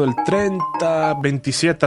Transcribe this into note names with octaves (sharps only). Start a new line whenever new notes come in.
A#5
D#4 A#4 G#5
C6
C6
D#4 C5 A#5
G#5